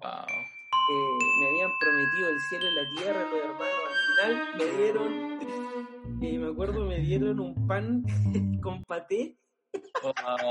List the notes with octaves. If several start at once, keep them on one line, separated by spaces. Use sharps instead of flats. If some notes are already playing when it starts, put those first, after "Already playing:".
D7
C6
E7
G#6
G7
D#4
C#5
G6
D#4
C#3
D4
B3
A#1
B3
C2
D3
C4
A2
G#2
G2
F1